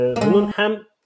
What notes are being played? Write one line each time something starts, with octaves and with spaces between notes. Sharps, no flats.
A#3
G#3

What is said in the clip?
bunun hem